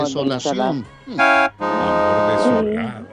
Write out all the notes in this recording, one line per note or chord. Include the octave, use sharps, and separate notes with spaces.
C#4 E4 C#5 F5 G5 G#5
F3 G#3 D#4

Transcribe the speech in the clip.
desolación? Hmm. ¿eh? Amor desolado.